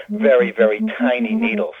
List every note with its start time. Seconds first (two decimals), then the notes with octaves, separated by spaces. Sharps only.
0.09 G#3
0.18 A3
0.39 G3
0.58 G#3
0.78 A3
0.99 B3
1.18 A#3
1.29 A3
1.39 A#3
1.51 G#3